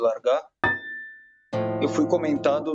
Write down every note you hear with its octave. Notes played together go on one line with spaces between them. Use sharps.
A6
D#2 A2 F3